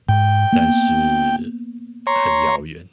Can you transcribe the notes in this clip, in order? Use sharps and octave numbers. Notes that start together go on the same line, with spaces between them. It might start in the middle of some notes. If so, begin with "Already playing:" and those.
G#2 G5
A#3 B3
C#5 A#5 C6